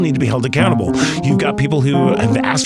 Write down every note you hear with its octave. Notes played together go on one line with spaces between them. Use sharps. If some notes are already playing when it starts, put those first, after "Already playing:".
Already playing: C3
A#2
C3
D#3
F3
G3
G#3
F3
G3
G#3
A#3
C4